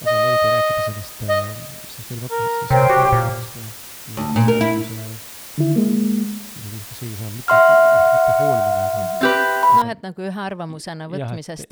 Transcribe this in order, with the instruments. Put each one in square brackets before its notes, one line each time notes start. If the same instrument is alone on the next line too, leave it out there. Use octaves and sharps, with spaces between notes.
[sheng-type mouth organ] D#5
D#5
[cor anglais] A#4
[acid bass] C3 [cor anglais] A#4 [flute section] C5 C#5 G5
[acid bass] F#4 [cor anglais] G4
[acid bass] A#2
[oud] D2
A#2
A#4
E4
[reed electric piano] D3 D#3 E4
G#3 A#3
[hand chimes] E5 C6 F6 [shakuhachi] F#5
[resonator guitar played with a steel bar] C4 G4 B4
[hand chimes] B5